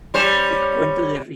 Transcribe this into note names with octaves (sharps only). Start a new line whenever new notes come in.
G3 C#4 C5